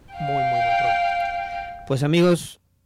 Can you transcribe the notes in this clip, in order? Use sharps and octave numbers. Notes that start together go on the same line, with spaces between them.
F5 G5